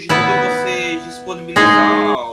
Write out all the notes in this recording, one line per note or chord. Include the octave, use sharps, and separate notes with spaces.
B3 E4 B4
G#3 D#4 G#4